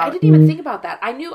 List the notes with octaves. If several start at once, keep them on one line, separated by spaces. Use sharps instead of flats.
D#3